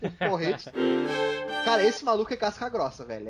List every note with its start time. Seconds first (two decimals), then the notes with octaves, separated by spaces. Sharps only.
0.73 D3 C4 F4 G4 A#4
1.07 A4 C5 G5 G#5
1.46 D4 G5